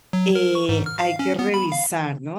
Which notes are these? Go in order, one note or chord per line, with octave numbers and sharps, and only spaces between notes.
F#3
A#4
C#6
G#2
F6
F5
C#4
B3
B5
F5